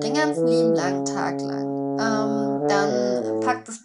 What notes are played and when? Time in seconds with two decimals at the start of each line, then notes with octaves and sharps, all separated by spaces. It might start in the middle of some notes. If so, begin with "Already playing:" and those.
Already playing: D3
0.35 E3
0.80 C#3
2.59 D3
2.90 B2
3.20 A2